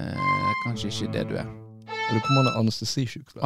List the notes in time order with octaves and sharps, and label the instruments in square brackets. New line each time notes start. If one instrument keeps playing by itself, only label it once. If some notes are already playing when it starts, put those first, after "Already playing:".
[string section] C6
A2
A4
E6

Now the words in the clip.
Kanskje ikke det du er. Jeg lurer på om han er anestesisykepleier.